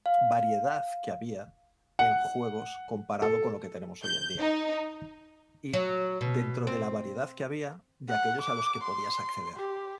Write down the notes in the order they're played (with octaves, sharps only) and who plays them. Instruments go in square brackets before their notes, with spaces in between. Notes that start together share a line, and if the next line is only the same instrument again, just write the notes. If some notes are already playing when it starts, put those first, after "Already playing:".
[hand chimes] F5
[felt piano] F#5
A4
[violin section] G6
D#4
[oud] F#3
B2
C4
[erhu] F#5
D6
C6
G4